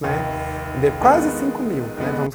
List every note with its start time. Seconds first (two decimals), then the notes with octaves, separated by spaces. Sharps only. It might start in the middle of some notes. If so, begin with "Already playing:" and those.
0.04 F1 D#2 D#3
1.01 F2 D#3 G#3 B3 F4
1.97 F2 D3 G#3 B3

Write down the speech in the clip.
né? Quase 5 mil, né? Vamos